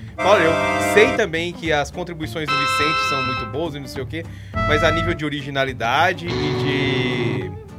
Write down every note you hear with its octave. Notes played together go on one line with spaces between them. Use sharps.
G2 D#4 C5 E5 F5 D6
C5 E6
G1 F#2 A2 E5
B2 D3 F#4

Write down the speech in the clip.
Fala, eu sei também que as contribuições do Vicente são muito boas e não sei o quê, mas a nível de originalidade e de